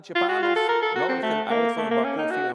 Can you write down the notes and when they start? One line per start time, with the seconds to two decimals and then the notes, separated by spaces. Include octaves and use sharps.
0.15 F4
0.29 F#4
0.42 F4
0.56 A4
0.69 A#4
0.83 A4
0.96 F#4
1.09 C4
1.23 A3
1.50 A#3
1.78 A3
1.91 A#3
2.04 C#4
2.18 D#4
2.31 F#4